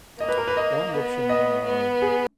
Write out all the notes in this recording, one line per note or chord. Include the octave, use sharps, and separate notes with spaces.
A#3 D#5
B4
A#4
B4
D#5
B3
D#5
B3
G#4